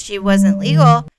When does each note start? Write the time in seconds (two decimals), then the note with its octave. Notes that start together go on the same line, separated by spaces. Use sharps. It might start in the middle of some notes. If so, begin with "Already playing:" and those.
0.21 G3
0.62 D#3